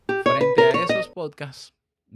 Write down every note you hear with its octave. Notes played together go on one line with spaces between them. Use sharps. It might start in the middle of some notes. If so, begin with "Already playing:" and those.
G4
C#5
B4
A#4
C#5
D#5